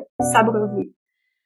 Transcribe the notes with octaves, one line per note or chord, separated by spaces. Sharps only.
B2 D5 F#5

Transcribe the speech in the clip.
s'abreuver.